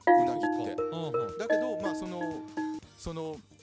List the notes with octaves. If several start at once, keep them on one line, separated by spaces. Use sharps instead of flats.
D#4 F4 F5
D#4
A#4
A#4
D#4 D#5
D#4
D#4
D#4